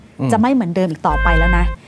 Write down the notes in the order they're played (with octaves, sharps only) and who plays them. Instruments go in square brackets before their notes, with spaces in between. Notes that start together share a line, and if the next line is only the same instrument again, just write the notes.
[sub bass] G#1 [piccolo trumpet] C5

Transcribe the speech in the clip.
อืมจะไม่เหมือนเดิมอีกต่อไปแล้วนะ